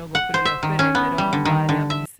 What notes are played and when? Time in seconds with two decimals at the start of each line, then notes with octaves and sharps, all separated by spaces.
0.15 F#5
0.34 C5
0.45 E5
0.63 D#3
0.79 C#4
0.95 B3
1.18 G3
1.33 D3
1.45 D#3
1.69 D3
1.90 E5